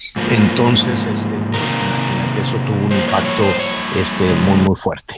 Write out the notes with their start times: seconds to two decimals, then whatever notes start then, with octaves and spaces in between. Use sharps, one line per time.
0.16 G#2 F3 A#3
1.53 C3 D#3 A#3 A#4
2.91 G2 F3 A#3 C5
3.08 C#5
3.25 C#5
3.42 C5
3.59 C#5
4.28 C3 D#3 G#3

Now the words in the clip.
Entonces, este, pues imagínate, eso tuvo un impacto este, muy, muy fuerte.